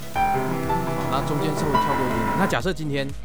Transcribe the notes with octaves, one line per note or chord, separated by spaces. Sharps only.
E1 G5
C3
E3
C3 A5
E3
E1
E3
G3
F1
F1 B5
F2
F1
E1